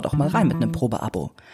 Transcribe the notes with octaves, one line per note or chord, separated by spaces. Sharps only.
D3
F#3
E3
F3
E3